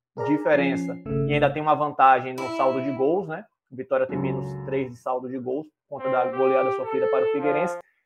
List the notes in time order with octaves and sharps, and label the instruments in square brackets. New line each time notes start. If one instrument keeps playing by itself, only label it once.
[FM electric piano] G#4 A#4 D5 A#5
F3 C#4 C7
G#1 C#3 A3 E6
[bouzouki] E4
[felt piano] C#2 F#2 D3 F#3
[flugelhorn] C4
G4
A4
F3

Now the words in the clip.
diferença e ainda tem uma vantagem no saldo de gols, né? Vitória tem menos três de saldo de gols por conta da goleada sofrida para o Figueirense